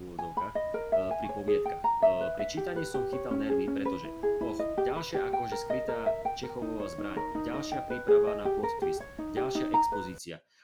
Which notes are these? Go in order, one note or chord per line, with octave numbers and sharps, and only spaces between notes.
G#5
B5
D#5
A#4
E5
G#5
C#5
G#4
G5
A#5
E5
B4
E5
G4
B4
G4
C#5
C#4
G#4
C#4
B4
E4
G#4
E4
D#5
G4
B4
G4
G5
A#4
D#5
A#4
E5
G5
A#4
D#4
C#5
D#4
A#4
D#4
D#5
G5
B4
G#4
D#5
G4
A#4
G4
C#5
D#4
G4
D#4
A#5
B4